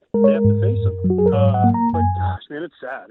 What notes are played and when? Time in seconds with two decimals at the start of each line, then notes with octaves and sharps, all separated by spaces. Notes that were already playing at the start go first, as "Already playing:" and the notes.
0.14 G#3 A#4
0.24 C#5
0.35 A#4
0.45 G#2
0.74 F#2
1.04 F#3
1.10 F#4
1.18 G#4
1.26 A#4
1.34 G#2 C#5
1.54 F#5
1.64 A#3
1.74 A#5
1.94 F#2 G#5